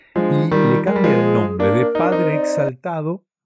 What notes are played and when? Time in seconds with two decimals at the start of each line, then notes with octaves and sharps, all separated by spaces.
0.15 F3 G#3 D4 D#4
0.51 D#3 G3 F4
0.87 G#3 A#4
0.96 G3
1.04 F3 G#3
1.23 G#4
1.59 A#3 D4 A#4
1.95 D#4
2.04 D4
2.12 C4 D#4
2.31 D5